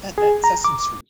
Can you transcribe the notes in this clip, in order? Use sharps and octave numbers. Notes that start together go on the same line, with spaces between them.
G#4
A#5
D6